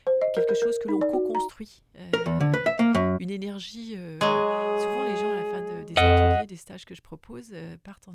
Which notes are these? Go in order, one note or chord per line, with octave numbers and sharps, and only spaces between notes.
C5
D#5
A#4
A#4
A#4
D#4
D5
F#4
A#5
A#4
E2
D3
B4
E5
A#3
F#2
F#3 G#3 G#4
F2 D#5 F#5